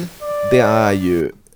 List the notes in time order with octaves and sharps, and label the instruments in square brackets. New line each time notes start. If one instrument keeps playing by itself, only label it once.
[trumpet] D5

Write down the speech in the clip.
7, det är ju